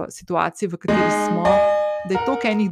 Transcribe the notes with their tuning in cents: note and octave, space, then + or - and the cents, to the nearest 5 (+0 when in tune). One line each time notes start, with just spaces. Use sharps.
G#3 +0 D#4 -25
D#5 -45 G#5 +0
A#4 +0 F#5 -30